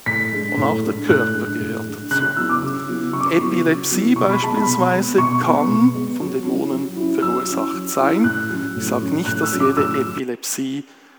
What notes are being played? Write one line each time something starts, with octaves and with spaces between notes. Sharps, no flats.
A2 B6
G#3 D4
A2
G#3 D4
A2 F#6
G#3 D4
A2
G#3 D4
C#3 F#6
F#6
F#3 B3 E4 E6
D6
C#3
F#3 B3 E4
C#3 C#6
D6
C#6
F#3 B3 E4
C#3
F#3 B3 E4
B2 C#6
B5
G#3 B3 A5
B5
B2
G#3 B3
B2 C#6
G#3 B3
B2
G#3 B3
F#3
C#4 E4
F#3
C#4 E4
F#3 E6
C#4 E4
F#3
C#4 E4
A2 F#6
F#3 C#4
A2
F#3 C#4
A2 F#6
E6
F#3 C#4
D6
A2 E6
F#3